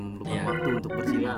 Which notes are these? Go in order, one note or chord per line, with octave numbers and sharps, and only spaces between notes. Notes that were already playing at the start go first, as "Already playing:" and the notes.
E2 D#3 A#4
F4 B4
F#4 C#5
B3 C#4 D4